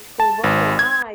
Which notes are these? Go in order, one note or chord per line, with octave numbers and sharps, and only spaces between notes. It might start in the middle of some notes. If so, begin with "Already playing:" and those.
A5
G#1
G#6